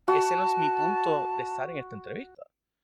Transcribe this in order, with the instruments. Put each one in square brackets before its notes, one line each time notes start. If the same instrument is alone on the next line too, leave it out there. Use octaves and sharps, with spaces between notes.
[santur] F#4 [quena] A5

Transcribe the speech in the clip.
Ese no es mi punto de estar en esta entrevista.